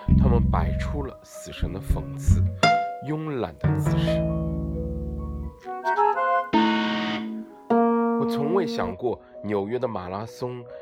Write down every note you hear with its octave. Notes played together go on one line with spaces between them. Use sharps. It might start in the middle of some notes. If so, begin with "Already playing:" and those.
F1 C2
C#3
C#3
F#2 G#3
F5
F#2 D3 D#3
A1 D2 E3
D#5
F#4
F#4 E5 A#5 G6
G#4 A5 A#5 E6
C5 F5 C6 F#6
A3 D#4 E4 F#4
A#3